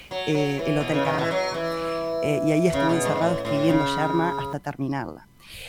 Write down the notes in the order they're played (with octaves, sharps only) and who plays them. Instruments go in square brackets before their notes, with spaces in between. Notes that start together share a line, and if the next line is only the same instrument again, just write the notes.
[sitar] F#3
F#3
E3
B2
C#3
D#3
E3
F#3
E3
C#3
B2
G#2
A2
A2
C#3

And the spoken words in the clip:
eh, el Hotel Carrasco. Y ahí estuvo encerrado escribiendo Yerma hasta terminarla.